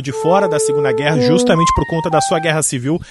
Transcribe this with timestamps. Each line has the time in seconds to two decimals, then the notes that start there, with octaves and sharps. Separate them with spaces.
0.12 A4
1.15 B3
1.55 C6
1.76 A#5
2.11 G5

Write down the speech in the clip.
de fora da Segunda Guerra justamente por conta da sua guerra civil.